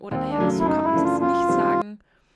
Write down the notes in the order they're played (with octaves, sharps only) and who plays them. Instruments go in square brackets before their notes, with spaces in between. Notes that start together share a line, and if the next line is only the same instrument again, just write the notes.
[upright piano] D#2 [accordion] C4
[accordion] D4
[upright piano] C#3 F#3 A3
[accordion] E4
[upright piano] F#2 [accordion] D#4
[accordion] E4
[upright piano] C#3 E3 A3 D4
[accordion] F4
[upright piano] F#2 [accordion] F4
[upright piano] D#3 G3 C4